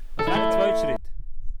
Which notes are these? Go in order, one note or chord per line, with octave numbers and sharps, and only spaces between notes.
A4
E4
A3